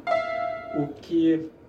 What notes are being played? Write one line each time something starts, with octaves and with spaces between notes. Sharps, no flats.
E5 F5